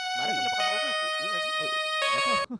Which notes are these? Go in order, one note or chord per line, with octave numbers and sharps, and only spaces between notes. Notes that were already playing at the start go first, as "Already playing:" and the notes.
Already playing: F#5
D#5
C#5
C#5